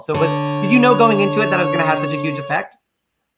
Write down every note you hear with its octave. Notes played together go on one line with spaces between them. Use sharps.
D3 C#5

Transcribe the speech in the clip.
So was did you know going into it that I was going to have such a huge effect?